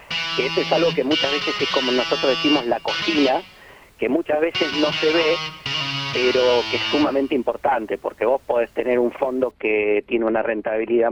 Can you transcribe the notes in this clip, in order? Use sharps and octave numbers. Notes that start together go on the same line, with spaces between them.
E3
E3
F#3
G#3
E3
F#3
E3
E3
G#3
F#3
F#3
E3
D#3
C#3
D#3
C#3
B2
A2